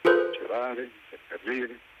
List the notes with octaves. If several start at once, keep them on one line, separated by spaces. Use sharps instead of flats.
F4 G#4 A4 B4 C5